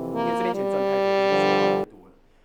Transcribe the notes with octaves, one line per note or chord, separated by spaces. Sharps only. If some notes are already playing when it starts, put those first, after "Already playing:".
Already playing: F2 C3 E3
A#3
G3
G2 D3 F3